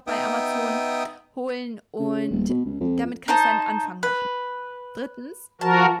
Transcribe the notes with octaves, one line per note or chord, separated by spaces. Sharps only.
B3 D#4 E5 G5 D#6
C#3
D#1
B2
C#2
F2
D#4 C5 A5
B4
F3 F#4 A#4 A5